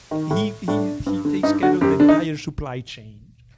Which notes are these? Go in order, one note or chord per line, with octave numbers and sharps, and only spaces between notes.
D#3
A2
A2 D4
G2
D3
G2 D#4
D3 F#4
F#2 G4
D3 D4
D#4